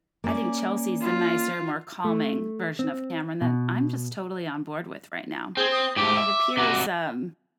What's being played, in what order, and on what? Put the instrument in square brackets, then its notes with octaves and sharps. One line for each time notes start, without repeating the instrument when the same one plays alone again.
[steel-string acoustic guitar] A#3 C#4 D5
[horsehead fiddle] F4
[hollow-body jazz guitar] A3
C4
B2
[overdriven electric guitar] C4 [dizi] G#4
[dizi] D#6
[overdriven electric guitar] G#2 G4 [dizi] D6
[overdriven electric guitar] E5
C3 F#4